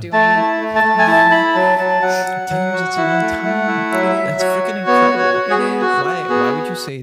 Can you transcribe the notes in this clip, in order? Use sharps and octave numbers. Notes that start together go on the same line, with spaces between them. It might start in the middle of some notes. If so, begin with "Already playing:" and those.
A3 A5
E4
A3
A5
A3
G#5
E4 A5
E4 B5
F#3 A5
F#3 A5
F#3 F#5
F#3
F#3
F#4
E4
A3
A3
E4
F#3 E5
F#3
F#4 C#5
F#4
B3 C#5
F#4
C#5
F#4
G#4
B3
F#4
F#4
B3 G#4
F#4